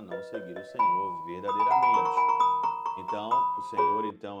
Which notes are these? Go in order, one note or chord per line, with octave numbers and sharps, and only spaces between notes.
F4 B4 D#5
C#5
D#5
G#5 B5
B5 D#6
G#5 B5
F#5 A#5
G#5 B5
D#4 A#4 C#5 A#5 C#6
A#5 C#6
G#5 B5
A#5 C#6
B5 D#6
A#5 C#6
A#5 C#6
A#5 C#6
B5 D#6
F4 G#4 C#5 G#5 B5